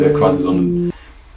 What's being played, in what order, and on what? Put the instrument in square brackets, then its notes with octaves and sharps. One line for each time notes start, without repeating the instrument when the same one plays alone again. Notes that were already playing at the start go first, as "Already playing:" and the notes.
Already playing: [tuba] D3
F3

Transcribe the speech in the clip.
wir quasi so ein,